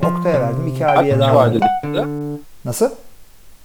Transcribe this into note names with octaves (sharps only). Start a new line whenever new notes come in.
F3
C3
G5
A#2
F#5
D3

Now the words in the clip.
Oktay'a verdim. iki Kaç abiye kişi daha vardı verdim. listede? Nasıl?